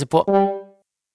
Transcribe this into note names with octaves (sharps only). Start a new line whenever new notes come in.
G3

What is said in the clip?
seg på?